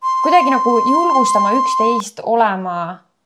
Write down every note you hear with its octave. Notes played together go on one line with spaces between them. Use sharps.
C6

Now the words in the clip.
kuidagi nagu julgustama üksteist olema